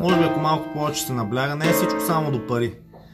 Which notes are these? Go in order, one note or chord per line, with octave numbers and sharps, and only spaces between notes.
D#4 E4 C5 G5
A3 C#4 D#4 C5 D#5